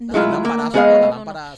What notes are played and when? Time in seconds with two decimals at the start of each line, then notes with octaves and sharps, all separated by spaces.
0.14 F#3 G#3 E4 F4
0.45 A#3
0.74 G#3 B3 G#4 B4 D#5 F5